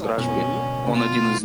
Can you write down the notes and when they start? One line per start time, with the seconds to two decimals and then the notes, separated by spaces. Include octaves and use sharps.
0.18 B2 C#4
0.86 C#3
0.94 B2 F4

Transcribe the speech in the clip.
Рашби. Он один из